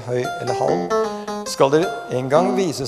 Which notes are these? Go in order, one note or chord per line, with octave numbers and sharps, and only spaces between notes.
F5
G4
F2
A3
G#3
G#3
C5
F5
B2